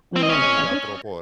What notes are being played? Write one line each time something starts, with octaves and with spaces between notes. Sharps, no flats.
C4
D#5
C#4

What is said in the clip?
În care e, apropo,